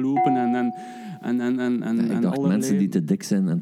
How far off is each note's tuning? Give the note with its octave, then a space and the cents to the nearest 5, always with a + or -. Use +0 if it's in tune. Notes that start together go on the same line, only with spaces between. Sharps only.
F4 +0 F#5 +0